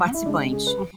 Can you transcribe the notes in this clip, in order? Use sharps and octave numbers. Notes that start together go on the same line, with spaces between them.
E4
C#3 G#3 D4
G#4
B4